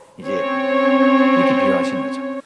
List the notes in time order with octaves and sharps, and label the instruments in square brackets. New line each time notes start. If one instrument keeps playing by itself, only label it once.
[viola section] C4 C#4 C#5